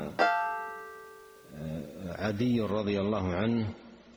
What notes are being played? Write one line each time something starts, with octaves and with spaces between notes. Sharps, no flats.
G4 A4 F5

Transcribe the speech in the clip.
وعدي رضي الله عنه